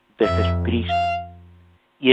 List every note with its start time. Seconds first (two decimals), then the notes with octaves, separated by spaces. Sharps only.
0.23 F2 E5
0.90 F5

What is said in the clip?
de Jesucristo. Y